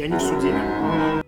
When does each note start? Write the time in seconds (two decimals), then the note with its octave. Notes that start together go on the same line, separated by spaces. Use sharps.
0.10 E2
0.20 F#2
0.41 F#2
0.51 G#2
0.81 D#3
0.89 E3
0.97 D#3